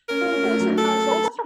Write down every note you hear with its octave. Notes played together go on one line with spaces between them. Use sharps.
C#4 A#4
F4
C#4
A3
F#3
A4